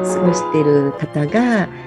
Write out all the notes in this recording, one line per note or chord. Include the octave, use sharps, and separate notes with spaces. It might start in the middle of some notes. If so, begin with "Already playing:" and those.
Already playing: F#3 D#4
F4 G#4
G#4 B4